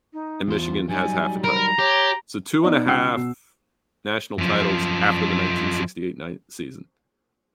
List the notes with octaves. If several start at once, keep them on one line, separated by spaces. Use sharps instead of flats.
D#4
E2 F4 C5
F#3 G3 D#4 G#5
A#4 A#5 B5
G4 C#5
B3 D#4 D5
C#2 F#5 G5 E6 C7
B2
F#2 F3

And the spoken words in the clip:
and Michigan has half a title. So two and a half national titles after the 1968 season.